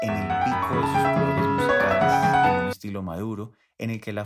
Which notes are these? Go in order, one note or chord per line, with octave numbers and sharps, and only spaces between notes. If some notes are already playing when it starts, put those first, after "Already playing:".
Already playing: E5
E2
F#2 F#5
G5
F#2 B5
C#6
C#3 B5
A5
C#3 G5
E5
C#3
C#3
B3
C#5
F#2 D5
E5
C#3 F#5
G5
C#3 G5
F#5
B3 A5